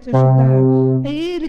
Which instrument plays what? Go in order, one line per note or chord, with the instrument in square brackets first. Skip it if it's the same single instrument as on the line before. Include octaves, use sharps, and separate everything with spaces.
[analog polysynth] C3